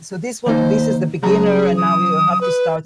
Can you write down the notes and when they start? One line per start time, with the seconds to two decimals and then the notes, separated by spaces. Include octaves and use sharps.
0.46 D#3 A#3 D#4 C5
1.23 C#3 F#3 G#4 A#5
1.77 D#6
2.41 B4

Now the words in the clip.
So this one, this is the beginner, and now you have to start.